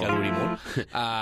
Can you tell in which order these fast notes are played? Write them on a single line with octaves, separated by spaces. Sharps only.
F4 F3 E4 A3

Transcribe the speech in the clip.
i que duri molt. Uh,